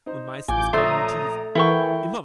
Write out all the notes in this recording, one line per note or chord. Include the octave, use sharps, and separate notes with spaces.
D#4 C5
A1 F4 G#5 D6 G6
A#1 A3 C5 C#5 A#5 D#6
E3 E4 A4 A#4 F#5 G5 C#6